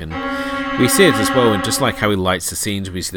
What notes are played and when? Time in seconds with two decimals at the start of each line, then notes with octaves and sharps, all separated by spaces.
0.11 C4 C#4